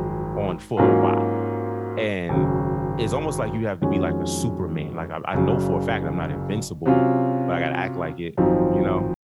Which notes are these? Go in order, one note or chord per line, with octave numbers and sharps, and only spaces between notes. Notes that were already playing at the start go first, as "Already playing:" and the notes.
Already playing: G#1 F#2 F3 G#3
G#2 F#3 A#3 C#4 F4
G#1 F#2 C#3
F2 D#3 G#3 C#4 F#4
F#1 F#2 C#3
C3 F#3 C#4 F4
G#1 F#2 F3 C4 D#4